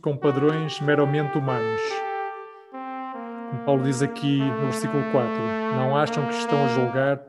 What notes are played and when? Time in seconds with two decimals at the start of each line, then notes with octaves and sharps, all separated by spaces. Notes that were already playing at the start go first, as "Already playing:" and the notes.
0.23 F#4
0.65 G4
1.49 A4
1.91 G4
2.73 C4
3.15 A#3
4.40 A3
4.81 A3
6.07 A#3
6.48 A#3